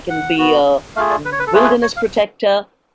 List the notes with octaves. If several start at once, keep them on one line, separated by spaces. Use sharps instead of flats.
F#5
B3 F#4
A3 F4 G#4 F5
D5
B4
C#5
B4
A4
A3 F4 G#4 B4
B4
C#5
C#5
F5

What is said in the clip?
can be a wilderness protector.